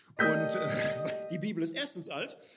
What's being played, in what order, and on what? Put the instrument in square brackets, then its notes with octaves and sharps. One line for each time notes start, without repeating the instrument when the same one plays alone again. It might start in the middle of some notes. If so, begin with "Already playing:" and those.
[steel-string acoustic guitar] G3 A3 A#3 [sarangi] D#5 [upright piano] D#6 G6 B6